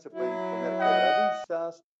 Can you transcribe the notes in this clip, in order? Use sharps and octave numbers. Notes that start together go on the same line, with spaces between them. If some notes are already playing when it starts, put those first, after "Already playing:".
F#3 E4
D#5 F#5